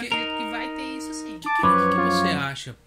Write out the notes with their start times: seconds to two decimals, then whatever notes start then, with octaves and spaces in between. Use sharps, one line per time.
0.12 D#4 A#4
1.46 A5 D6
1.63 F#2 F3 B4 C#5 D6
1.98 F4